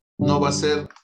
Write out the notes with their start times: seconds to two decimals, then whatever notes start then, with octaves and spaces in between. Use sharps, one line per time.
0.19 F#2 D3 G3